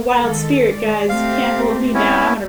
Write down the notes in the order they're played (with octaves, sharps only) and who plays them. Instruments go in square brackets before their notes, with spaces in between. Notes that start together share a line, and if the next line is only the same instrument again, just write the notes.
[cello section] D#3 G#3 A4
D5
[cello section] A3 C4 G4 [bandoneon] F5
[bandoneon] B3 C#4 E4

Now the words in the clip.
wild spirit, guys. You can't hold me down. I'm gonna